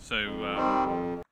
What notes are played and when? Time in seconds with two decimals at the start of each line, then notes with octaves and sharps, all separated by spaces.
0.24 F2
0.54 D#3 G3 C4
0.84 F2